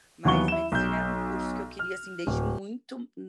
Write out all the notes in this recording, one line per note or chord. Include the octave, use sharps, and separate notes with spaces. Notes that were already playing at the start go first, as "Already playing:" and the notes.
D#2 E3 F#3 B3 C#6 G7
E4 E7
B1 G6
F6
D1